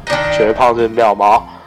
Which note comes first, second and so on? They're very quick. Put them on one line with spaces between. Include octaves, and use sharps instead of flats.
D#4 D4 D#3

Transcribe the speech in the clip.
鳕鱼胖子比较忙，